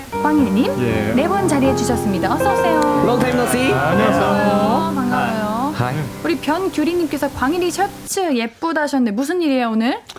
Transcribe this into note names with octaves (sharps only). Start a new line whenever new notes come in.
G2 A#4
G2
G3
F2
G#3
C3
F2 G#4
F2
E3
F2 C5
A#4
C5
A#3
C#3
E2
E2
C3
G2 C5
G2
G3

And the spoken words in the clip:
광일님 예. 네분 자리해 주셨습니다. 어서 오세요. Long time no see. 반가워요. 반가워요. Hi. 우리 변규리님께서 광일이 셔츠 예쁘다 하셨는데 무슨 일이에요 오늘?